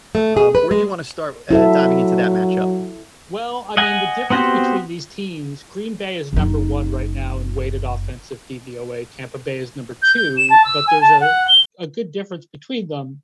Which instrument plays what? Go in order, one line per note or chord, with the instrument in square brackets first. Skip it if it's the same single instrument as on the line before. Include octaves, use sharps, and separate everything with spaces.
[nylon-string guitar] A3
G#4
B4
G#3
[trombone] F#3 [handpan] E4 A4 E5
[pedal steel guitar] D#5 F#5 G#5
B3 C4 F#4 G4 C5
[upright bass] F#1 D#4
[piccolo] G6
G6
E7
A5
E6
G#5
A5
F#5
G7